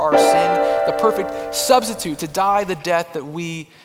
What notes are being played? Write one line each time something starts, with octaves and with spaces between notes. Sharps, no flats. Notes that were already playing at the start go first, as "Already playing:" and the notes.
D4 A#4 C5 D5 E5 G5